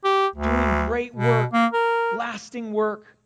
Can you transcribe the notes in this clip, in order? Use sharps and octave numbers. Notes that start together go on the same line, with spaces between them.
G4
D2
B2
A#3
A#4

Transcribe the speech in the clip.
doing great work, lasting work